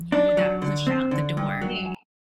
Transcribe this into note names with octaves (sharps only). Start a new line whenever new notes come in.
D4
F#3
D3
C4
D3
G2
F#3